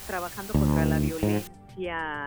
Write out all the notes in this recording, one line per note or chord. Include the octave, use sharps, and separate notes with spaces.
D2
G#2